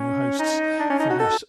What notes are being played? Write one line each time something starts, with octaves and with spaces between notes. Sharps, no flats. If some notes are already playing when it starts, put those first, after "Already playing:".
Already playing: C#4
D#4
D4
C#4
D#4
F#4
A4